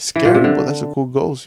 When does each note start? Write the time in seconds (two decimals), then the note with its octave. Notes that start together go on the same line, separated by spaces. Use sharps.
0.16 E3
0.25 A#2
0.35 C3
0.44 D3